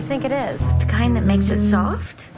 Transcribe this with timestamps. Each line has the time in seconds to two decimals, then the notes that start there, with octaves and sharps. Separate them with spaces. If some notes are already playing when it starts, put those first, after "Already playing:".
Already playing: D#3
0.60 E2 B2
1.03 F#3
1.25 G3
1.48 G#3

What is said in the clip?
think it is? The kind that makes it soft?